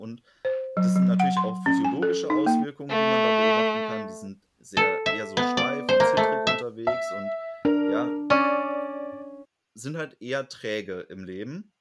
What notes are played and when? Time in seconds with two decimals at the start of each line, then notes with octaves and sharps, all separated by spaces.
0.45 C5
0.77 F#3
0.96 F#3
1.20 F#5
1.37 C6
1.66 C#4
1.85 G#5
2.02 A4
2.30 D#4
2.46 A#3
2.89 A3
4.77 A4
5.06 E5
5.37 B3
5.57 D5
5.89 C5
6.00 A#3
6.17 A3
6.47 E5
6.87 E5
7.65 D4 A#4
8.30 C#4 D5